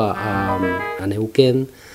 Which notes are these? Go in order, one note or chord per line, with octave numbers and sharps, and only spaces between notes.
G3
A#1
D#5 B5
E4 A#4
G#4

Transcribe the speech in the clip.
a, a- a Neuquén,